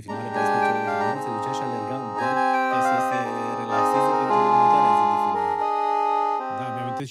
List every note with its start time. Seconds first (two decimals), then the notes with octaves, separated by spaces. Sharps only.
0.08 G#3 D4 G4 A#5
0.35 G#5
0.62 G5
0.74 G5
0.87 F5
1.00 A#5
1.14 C4 D#4 G#4
2.18 C4 G4 G#5
2.36 G#5
2.53 G5
2.71 D#5
2.84 F5
2.97 D#5
3.11 D5
3.24 C4 D#4 G#4
3.71 F5
3.77 D#5
3.93 C5
4.12 A#4
4.28 G#3 D4 F4 G#4
4.52 G#4
5.34 D4 G#4 A#4
5.61 D#5
6.39 C4 G4